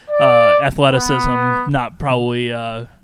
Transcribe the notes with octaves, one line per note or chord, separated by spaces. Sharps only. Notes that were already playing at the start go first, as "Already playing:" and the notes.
D5
B3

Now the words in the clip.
uh, athleticism not probably uh,